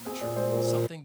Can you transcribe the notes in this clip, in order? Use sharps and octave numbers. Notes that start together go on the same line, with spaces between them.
C4 G#4
A#2 D5
G#3 C5
A#2 A#4
A#2